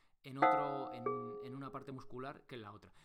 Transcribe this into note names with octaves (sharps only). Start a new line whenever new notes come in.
D#4 C5 F5 F#5 D#6 E6
G#4